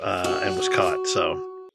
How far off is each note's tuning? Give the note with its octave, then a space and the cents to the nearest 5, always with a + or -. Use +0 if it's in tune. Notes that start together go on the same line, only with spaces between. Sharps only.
F#4 +15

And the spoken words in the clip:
uh, and was caught. So,